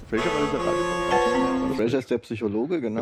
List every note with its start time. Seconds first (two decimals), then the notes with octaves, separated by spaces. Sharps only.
0.17 A3 B3 G#4 C#5
0.58 F3 C#5
1.11 B4 F#5 A5
1.35 C4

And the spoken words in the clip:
Fraser war dieser Radiomoderator? Ja. War das Frasier ist der Psychologe, genau.